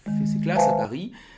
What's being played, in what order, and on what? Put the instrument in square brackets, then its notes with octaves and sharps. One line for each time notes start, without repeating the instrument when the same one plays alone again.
[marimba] D#3 G#3
B4 C5 E5 F5 G#5 A5